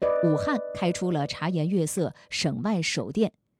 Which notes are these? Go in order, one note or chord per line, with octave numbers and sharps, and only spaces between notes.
B4 D5 D#5